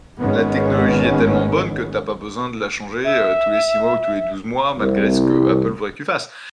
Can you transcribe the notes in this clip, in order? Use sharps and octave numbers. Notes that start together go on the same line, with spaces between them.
G#1 G#2 D#3 G#3 B3 C#4
E5
C2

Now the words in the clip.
la technologie est tellement bonne que t'as pas besoin de la changer euh, tous les 6 mois ou tous les 12 mois, malgré ce que Apple voudrait que tu fasses.